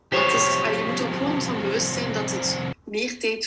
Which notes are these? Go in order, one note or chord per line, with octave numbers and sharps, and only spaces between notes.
C2 F3 G4 C5 C#5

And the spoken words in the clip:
Maar het is, je moet er op voorhand van bewust zijn dat het meer tijd